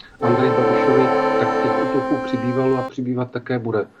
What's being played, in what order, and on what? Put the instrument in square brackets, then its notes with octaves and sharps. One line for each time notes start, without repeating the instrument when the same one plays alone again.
[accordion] A2 D3 A4 [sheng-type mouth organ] C4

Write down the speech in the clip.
Andrej Babišovi, tak těch útoků přibývalo a přibývat také bude.